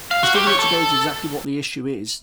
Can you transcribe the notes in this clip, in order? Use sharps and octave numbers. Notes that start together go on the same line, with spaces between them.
F5
F#4
G4
C#5
A4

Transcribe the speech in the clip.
it's difficult to gauge exactly what the issue is.